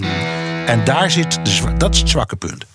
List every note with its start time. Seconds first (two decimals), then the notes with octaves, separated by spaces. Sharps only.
0.04 E3 B3
1.63 A#1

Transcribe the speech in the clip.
Mm -hmm. En daar zit de, dat is het zwakke punt.